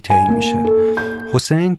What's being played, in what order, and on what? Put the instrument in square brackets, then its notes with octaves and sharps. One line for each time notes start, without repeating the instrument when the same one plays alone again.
[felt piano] G#5
A#3
A4
G6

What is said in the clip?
طی میشه. حسین